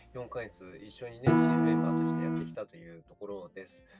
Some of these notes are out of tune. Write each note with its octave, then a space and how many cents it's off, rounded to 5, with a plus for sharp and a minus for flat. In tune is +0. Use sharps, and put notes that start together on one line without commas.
E3 -15 B3 -40 E4 +0